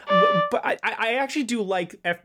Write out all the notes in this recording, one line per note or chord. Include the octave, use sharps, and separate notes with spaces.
D5